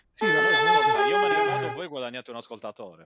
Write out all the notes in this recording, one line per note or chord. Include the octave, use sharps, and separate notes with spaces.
A4
G#4